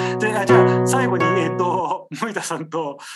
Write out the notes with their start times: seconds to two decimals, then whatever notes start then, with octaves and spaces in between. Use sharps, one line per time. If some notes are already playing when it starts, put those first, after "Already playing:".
Already playing: B2 F#3
0.49 B2 F#3
1.20 B2 F#3 C#5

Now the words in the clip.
で、じゃあ、最後に、えっ、と、 森田さんと